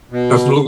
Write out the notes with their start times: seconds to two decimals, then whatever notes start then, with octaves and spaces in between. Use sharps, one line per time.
0.11 B2